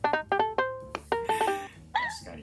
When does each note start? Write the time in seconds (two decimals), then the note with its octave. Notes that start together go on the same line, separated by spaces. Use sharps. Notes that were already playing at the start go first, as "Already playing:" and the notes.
0.04 D4
0.13 D#4
0.32 G4
0.39 A4
0.58 C5
1.12 A#4
1.29 A4
1.41 A4
1.47 G4